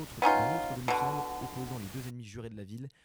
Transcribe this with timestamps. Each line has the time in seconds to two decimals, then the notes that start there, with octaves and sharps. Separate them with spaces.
0.22 B3 C#4 D#4 F4
0.88 B2 D3